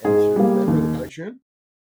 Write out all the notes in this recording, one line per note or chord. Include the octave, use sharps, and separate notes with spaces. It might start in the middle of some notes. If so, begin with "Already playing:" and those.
G#2 G#4
G3 A#3
D#2